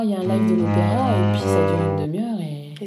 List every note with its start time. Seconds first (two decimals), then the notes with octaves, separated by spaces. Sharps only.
0.23 A2
0.64 G#2
1.04 G#2
1.43 G2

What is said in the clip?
Il y a un live de l'opéra, et puis ça dure une demi-heure, et, et